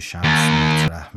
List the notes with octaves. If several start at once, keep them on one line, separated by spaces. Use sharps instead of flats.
D#2